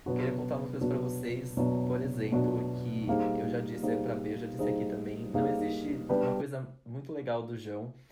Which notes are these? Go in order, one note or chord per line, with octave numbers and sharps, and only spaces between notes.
B2 F#3 B3 D4 F#4
B2 F#3 B3 D4 F#4
B2 F#3 B3 D4 F#4
B2 F#3 B3 D4 F#4
G3 A#3 D#4 G#4 C5
G3 A#3 D#4 G#4 C5
G3 A#3 D#4 G#4 C5
G3 A#3 D#4 G#4 C5
G3 B3 D4 G4 B4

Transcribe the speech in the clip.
Queria contar umas coisas pra vocês, por exemplo, que eu já disse pra B, eu já disse aqui também, não existe uma coisa muito legal do João,